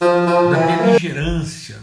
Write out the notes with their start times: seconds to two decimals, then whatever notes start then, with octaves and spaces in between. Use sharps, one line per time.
0.01 F3
0.27 F3
0.53 E3
0.80 A#3